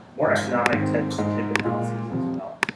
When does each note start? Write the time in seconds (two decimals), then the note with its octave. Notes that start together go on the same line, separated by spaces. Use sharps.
0.26 G#2 G#3 F4
0.72 G#2 D#3 C4
1.18 G#2 G#3 D#4
1.64 A#2 G#3 F4
2.10 F2 C3 F3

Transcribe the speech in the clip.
more economic type type analyses as well.